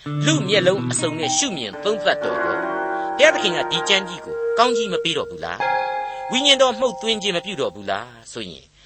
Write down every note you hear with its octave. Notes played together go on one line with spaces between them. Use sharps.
D3
C3
E3
B2
D#4
G5
D3
F3 A#3 C#4 F#4
E4 F#4 B4 C5
F#3 G5
D#3 F3 D#4 A#4
A#4 G#5 A#5 C6
A#4
C5 G5 G#5 A#5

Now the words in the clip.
လူမျက်လုံးအစုံနဲ့ရှုမြင်သုံးသပ်တော်ကိုဘုရားသခင်ကဒီကြမ်းကြီးကိုကောင်းကြီးမပေးတော့ဘူးလားဝိညာဉ်တော်မှုတ်သွင်းခြင်းမပြုတော့ဘူးလားဆိုရင်